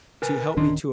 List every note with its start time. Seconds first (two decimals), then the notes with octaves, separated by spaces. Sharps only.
0.22 A#4 B4 G#5
0.57 D1 D#3 C#4 D4 C6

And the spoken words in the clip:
to help me to